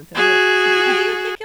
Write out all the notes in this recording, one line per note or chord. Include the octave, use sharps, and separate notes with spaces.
F#4 G#4